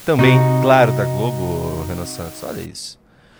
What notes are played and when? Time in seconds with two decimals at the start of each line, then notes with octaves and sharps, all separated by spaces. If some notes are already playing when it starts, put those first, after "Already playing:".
0.19 C3 D#4 F#4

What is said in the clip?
Também, claro, da Globo, Renan Santos, olha isso.